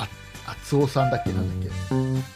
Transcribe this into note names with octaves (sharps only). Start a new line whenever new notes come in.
F5
F#2
C3